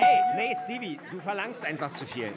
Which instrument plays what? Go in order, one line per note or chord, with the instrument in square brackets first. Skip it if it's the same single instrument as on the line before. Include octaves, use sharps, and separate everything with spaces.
[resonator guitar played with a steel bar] F#5